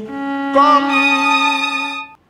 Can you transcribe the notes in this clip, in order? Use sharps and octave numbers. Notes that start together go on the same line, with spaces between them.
C#4
A5 D#6